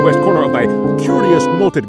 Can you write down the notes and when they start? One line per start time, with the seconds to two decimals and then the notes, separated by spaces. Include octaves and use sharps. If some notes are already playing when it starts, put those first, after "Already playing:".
Already playing: D3 G#3 C4 C5
0.12 F4
0.36 C4
0.60 G#3
0.84 D3
1.08 F4 B4
1.33 C4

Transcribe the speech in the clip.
west corner of thy curious noted